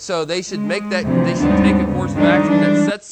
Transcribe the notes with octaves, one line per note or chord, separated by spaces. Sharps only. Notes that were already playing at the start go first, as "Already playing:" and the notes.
G#3
D2 C3 E3 F3
D#2 G#2 G3 B3 C4 D4
G2 C#3
D#3 F3 G3 A3 D4 D#4
E3 G3 G#3 D4